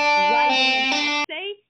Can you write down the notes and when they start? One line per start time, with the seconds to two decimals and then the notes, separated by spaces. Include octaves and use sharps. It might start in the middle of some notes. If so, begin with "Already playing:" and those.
Already playing: D4
0.49 C4
0.92 D4